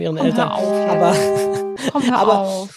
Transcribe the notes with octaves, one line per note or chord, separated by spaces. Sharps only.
G#3
G4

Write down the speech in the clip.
ihren Komm, hör Eltern. auf jetzt. Aber, Komm, aber, auf.